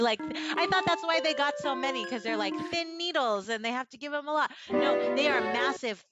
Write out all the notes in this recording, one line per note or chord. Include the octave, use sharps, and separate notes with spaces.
D#4
G4
A5
C5
D5
F4
C5
G#6
D#4
F4
B3 D#4 F4 G4 D5
F#4 A4 C#5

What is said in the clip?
like I thought that's why they got so many cuz they're like thin needles and they have to give them a lot. No, they are massive,